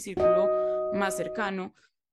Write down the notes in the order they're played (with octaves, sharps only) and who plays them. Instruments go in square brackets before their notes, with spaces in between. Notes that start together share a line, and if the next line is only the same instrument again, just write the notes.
[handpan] F#4 D#5